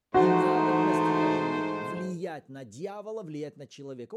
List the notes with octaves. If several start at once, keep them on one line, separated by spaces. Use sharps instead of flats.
G#2 E3 A3 D#4 F#4 C5